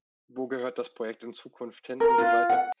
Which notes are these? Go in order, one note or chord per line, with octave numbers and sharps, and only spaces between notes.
A#4
F4
F#5